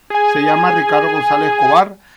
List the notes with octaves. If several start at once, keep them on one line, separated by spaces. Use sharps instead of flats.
G#4 G#5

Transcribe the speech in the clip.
Se llama Ricardo González Escobar.